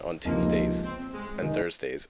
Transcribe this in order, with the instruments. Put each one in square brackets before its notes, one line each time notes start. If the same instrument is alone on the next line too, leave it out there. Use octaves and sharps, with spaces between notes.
[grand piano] C#2 C3 F3 C4 D#4 [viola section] A#3
[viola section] C4
G#3
[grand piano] D#3 G#3 D#4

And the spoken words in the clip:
on Tuesdays and Thursdays